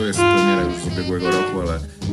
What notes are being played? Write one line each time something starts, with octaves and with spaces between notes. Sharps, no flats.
F4
F#4